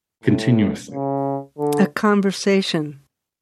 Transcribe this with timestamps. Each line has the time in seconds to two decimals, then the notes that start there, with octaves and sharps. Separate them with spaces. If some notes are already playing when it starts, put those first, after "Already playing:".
0.24 A2
0.91 C#3
1.58 D3